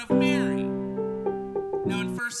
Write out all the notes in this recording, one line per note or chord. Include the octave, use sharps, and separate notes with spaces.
C3 G3 B4
A4
G4
G4
G4
B2 F#3 F#4